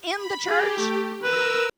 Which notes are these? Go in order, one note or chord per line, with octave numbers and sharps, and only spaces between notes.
B5
G4 G#4
A3
A#4 B4 E6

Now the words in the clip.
in the church